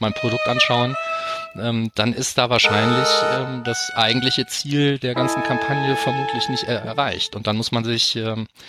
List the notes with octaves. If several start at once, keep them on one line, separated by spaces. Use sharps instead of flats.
D#5
E5
G#3 A4 A#4 D#5 F#5 E6
F#5
E4 A4 D#5 G#5